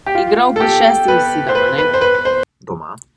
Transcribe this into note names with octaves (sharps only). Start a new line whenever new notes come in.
G4
F4
A4
G4
B4
C5
B4
B4
C5
B4
C5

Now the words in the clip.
igral bo s šestim sidom. ne. Doma.